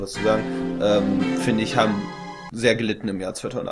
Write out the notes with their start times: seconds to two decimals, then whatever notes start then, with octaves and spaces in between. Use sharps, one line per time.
0.14 D3 F3 A3 A#3 C4 G4
0.90 F#3
1.19 A#3 G4 A4
1.70 D4 G#4 G#5 B5 C6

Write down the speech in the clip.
was zu sagen, ähm, finde ich, haben sehr gelitten im Jahr 2018.